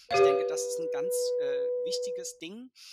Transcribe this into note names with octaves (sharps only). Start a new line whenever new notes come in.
G4 B4 C#5 F5